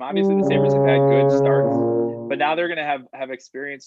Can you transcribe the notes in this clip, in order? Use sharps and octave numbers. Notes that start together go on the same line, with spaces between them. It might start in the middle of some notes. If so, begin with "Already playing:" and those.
G3
C#3
C#3
A#2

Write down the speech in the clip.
Obviously, the Sabres have had good starts, but now they're going to have have experience.